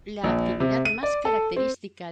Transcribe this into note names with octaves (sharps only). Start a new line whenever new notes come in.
A#1
C3
D#7
D5
A4
C4